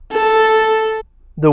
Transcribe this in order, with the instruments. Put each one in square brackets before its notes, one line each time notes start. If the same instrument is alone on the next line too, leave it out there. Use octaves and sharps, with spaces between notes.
[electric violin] A4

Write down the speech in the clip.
The